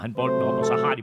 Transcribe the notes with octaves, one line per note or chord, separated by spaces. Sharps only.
C3 F#3 A3 C4 C5
A4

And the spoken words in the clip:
han bolden op, og så har de